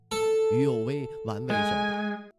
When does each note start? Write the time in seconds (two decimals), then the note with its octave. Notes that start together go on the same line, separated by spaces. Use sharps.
0.11 A4
1.50 G#3 G#5